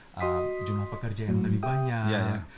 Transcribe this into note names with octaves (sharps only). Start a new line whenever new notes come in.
F#4 D#5 C6 D#6 B6
A2 F#3
G4 E5 G5 D#6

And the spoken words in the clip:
uh, jumlah pekerja yang lebih banyak, Iya, iya.